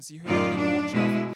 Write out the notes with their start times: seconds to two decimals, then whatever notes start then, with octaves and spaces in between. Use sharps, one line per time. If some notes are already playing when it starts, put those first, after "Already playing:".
0.24 F#2 A2 D#3 F4 D5
0.56 D4
0.91 B2 G#3 A3 E4